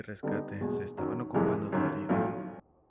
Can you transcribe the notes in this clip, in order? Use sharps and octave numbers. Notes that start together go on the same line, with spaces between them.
D3 G3 B3 D#4
E2 B2 G#3
F#2 D#3 F#3
F#1 F2 C3 E3 G#3
G1 F#2 D#3
B1 A2 F3